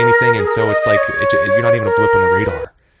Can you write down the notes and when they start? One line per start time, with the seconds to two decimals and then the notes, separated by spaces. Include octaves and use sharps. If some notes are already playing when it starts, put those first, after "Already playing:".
Already playing: A#4
0.38 G#4
0.48 A#4
0.58 A#4
0.67 D#5
0.82 D#5
0.97 C#5
1.85 A#4
2.44 B4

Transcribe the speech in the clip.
anything, and so it's like it, it- you're not even a blip on the radar,